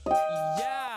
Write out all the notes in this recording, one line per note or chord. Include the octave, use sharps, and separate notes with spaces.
D#5 G5